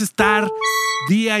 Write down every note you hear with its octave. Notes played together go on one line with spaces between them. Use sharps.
A4
C#6 B6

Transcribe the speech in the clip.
estar día